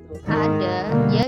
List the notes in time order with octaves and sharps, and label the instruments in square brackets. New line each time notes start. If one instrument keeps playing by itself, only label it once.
[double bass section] G#2 D#3
B2 D3 G3 A3 A#3